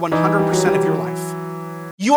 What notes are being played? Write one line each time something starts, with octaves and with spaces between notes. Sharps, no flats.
E3 D#4
G3
F#3
G3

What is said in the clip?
100% of your life. You